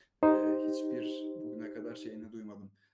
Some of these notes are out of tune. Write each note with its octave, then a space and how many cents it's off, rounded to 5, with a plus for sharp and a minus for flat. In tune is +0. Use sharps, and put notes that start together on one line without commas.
D#4 +0 G4 +0 C5 +0